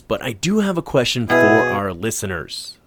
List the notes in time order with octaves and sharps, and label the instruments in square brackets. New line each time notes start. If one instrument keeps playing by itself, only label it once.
[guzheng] B2 [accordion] B3 E4 [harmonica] G#4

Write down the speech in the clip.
But I do have a question for our listeners.